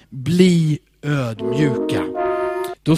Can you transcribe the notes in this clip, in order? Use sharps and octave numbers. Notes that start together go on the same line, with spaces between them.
A3 C4 F#4 A#4
D#4
F4 F#4 D#5 A#5 D#6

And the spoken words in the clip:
bli ödmjuka. Då